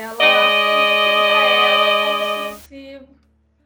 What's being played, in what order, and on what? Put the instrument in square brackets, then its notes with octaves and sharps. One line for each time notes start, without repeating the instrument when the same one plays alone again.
[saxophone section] G#3 D5 D#5